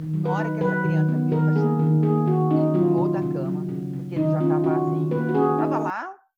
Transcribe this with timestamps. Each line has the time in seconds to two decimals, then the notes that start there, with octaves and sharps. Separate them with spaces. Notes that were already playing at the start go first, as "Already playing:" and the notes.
Already playing: D#3
0.14 F#3
0.25 B4
0.37 D#4
0.61 F#3 B4
0.85 D#3
1.09 B3
1.31 D#3 A#4
1.56 A#3 G#4
1.79 D#3
2.03 A#3 G#4
2.26 D#3 F#4
2.50 C#4 D#4
2.74 F#3 F4
2.98 C#3
3.22 C#3
3.46 F#3
3.69 C#3
3.93 C#3
4.16 D#3 D#4
4.40 C#4 F4
4.64 C#4 F#4
4.87 D#3
5.11 A#3 B4
5.29 F#4
5.35 C#4 G#4
5.58 D#4